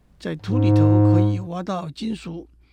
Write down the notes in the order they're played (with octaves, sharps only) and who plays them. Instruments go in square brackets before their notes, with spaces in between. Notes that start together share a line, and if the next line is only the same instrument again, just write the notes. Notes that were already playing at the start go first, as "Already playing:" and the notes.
[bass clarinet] G#2